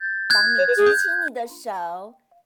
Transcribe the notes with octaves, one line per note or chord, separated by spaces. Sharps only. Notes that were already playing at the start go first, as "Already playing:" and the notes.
Already playing: G6 A6
F#6 G#6
C#5
B4
G#4
G6